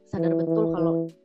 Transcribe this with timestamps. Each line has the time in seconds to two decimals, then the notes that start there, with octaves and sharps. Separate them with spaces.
0.17 E3
0.47 E3
0.77 E3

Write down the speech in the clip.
sadar betul kalau